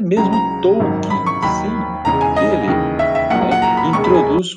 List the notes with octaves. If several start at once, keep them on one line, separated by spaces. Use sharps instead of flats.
C#2 C#3 F#3 A#5
A#5
G#1 F#2 D#3 F#3
B5
C#6
D#2 D#3 F#3 B5
E1 E2 C#3 G#3 A#5
G#5
D#5
D#2 C#3 E3
E5
E5
A#1 A#2 F#3 F#5
F#5
F#5
A#5
B5
E1 D#2 C#3 G#3 C#6
B5
G#5